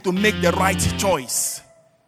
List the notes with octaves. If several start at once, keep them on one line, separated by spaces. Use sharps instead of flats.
F2 F3
D3
C3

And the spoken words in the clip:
to make the right choice.